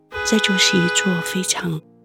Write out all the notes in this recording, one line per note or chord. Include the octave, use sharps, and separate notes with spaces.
G#4 B4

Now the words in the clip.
这就是一座非常